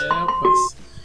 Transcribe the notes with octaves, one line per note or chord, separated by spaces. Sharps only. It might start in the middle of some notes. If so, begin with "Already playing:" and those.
Already playing: C5
C6
C6
F#4